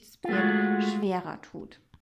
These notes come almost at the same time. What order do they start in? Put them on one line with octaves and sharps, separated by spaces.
F4 A3 G#3 F#4